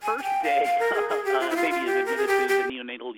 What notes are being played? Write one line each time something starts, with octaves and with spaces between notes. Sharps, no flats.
G#5
G#5
G5
F5
F5
A#4
G#4
G#4
G4
F4
E4
F4
F4
G4
A#4
G#4
G4
G4